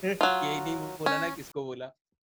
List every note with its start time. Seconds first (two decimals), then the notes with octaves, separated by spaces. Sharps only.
0.21 F#3 F4
1.06 C#4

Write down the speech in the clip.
ये नहीं बोला ना किसको बोला?